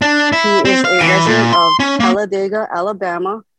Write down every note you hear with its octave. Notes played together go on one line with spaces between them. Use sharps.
D4
E4
C4
F5
E3
A#2
C6
C#4
A#3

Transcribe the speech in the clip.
He is a resident of Talladega, Alabama.